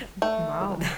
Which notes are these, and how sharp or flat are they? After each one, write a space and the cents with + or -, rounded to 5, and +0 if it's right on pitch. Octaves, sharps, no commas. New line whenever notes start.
A3 +5